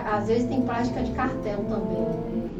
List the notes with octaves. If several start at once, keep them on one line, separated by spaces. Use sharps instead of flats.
A2 A3
F3 A#3
C3
F3 C4 E4
A#2 A3
F3 A#3 E4
A#2